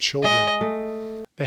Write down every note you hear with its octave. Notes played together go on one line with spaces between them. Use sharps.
G#3 D#5
A3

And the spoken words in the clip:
children. They